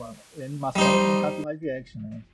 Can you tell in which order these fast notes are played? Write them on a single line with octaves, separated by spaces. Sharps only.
G3 D#4 C5